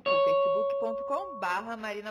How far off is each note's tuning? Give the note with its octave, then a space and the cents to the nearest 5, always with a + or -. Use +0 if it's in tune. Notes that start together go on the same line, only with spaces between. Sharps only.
C#5 +0